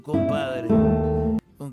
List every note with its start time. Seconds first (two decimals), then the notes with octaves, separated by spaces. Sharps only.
0.14 E4
0.69 D#2 A3